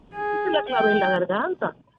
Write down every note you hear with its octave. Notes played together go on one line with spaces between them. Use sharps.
G#4
G5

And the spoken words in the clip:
y se la clavé en la garganta.